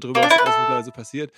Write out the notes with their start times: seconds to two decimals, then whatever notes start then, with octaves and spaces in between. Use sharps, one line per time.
0.15 A#3
0.23 D4
0.30 E4
0.38 B4
0.46 A4